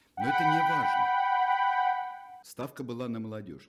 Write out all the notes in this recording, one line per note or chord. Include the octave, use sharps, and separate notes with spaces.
F#5 G5 B5